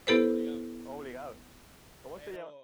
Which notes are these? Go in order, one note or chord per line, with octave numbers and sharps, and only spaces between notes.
B3 E4 G4 A4 B4 C5